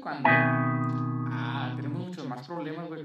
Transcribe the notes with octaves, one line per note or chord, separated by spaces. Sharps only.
B2 D#3 C4 C#4 E5 G#5